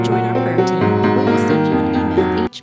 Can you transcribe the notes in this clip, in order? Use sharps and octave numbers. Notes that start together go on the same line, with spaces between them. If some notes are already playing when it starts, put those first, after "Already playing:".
Already playing: A#2 F#3
F#4
C4
F#3
G#2
G#2
A#3
D#3
F2
F2
F#3